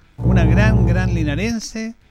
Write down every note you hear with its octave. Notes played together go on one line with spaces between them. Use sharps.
B1 A2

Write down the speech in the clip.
Una gran, gran linarense